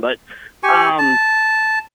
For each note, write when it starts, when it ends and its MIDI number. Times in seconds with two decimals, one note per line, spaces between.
0.63 0.89 67
0.63 0.89 80
0.63 0.89 85
0.98 1.79 81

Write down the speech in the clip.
But um,